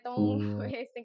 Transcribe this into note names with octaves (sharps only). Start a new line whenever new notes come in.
G#2